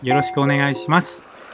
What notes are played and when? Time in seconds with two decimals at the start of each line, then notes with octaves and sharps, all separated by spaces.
0.10 F4 F#5
0.42 G#4 C5
0.75 F4